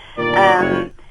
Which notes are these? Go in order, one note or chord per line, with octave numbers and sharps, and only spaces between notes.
G1 A#2 D#3 A#4 D5
F#1 G3 C#5